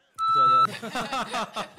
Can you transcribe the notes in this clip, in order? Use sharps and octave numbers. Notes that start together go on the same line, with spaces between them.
E6